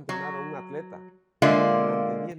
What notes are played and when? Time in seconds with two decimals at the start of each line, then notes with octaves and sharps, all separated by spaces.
0.09 F#3
1.42 D3 G#3 A#3 F4 D5 E5